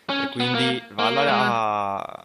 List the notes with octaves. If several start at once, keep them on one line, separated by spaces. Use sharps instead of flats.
C#4
B3
A#3
A#3
G#3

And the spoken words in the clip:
e quindi vale a,